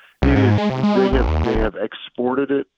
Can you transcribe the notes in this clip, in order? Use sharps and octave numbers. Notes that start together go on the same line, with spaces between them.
C2
G#2
G#3
C3
G#3
G3
A1
D#2
B2
D1